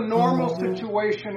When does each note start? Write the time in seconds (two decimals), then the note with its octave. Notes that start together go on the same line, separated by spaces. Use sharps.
0.14 F3
0.35 E3
0.56 F#3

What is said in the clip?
normal situation.